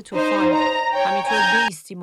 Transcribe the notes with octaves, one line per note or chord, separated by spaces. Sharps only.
D#4 C5
A#5
C#5 G5
G#5 A#5 G6 G#6